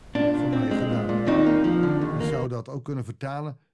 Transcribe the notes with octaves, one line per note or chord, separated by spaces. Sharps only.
A#2 D4
A#2
C4
G#3
A#2
A#2
D#2 C4 D#4
A#3
F3
D3
D#2
A#3